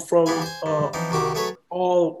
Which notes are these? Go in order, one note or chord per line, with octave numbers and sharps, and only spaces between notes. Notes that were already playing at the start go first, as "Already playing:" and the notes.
G2 E3 B3 G#4 F5 G#5
C5 G#5
G2
E3 F3 C4 D#4
C2 D#3 F#4 G4 F#5
F#3 A3 G#4 A4 B4 C#5